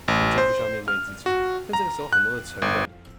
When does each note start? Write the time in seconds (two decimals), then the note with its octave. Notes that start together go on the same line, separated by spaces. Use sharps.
0.08 A1
0.38 C5
0.88 F6
1.26 F#4
1.73 A#5
2.13 F#6
2.62 G1